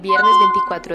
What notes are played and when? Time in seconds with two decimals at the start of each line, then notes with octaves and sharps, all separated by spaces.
0.09 C6
0.16 F#5
0.23 C6